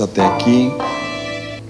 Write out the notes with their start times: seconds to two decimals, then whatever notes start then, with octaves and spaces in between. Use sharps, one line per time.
0.19 D4 F4 B4 A5 D6
0.80 C4 C#5 D5 E5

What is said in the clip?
até aqui,